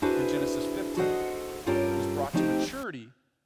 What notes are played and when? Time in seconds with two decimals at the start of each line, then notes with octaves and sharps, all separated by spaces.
0.02 D4 E4 F#4 G#4 B4 C5
0.97 F#4 G#4 A4 C5 D#5 F#5
1.66 G2 C#4 F4 G4 A4 A#4
2.33 F3 A3 C4 D#4 G4